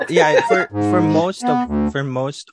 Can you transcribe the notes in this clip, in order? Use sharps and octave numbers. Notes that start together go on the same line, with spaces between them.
A#5
F5
G#2
B3
D2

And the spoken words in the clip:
yeah, for for most of for most